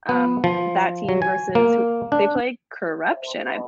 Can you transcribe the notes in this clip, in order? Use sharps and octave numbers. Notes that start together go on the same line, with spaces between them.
B3
F3
F#3
G#5
A#3
D4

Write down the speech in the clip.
Um, that team versus who they played Corruption, I Oh.